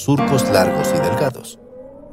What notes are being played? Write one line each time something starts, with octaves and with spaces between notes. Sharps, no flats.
G1 G2 D#3 A#3
C4
C4
G4
C5
A#4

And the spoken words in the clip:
surcos largos y delgados.